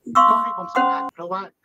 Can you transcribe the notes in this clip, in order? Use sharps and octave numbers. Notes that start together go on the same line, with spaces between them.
F5 C6 C#6 D#6 E6
C#4 C5 F#5 C6 D#6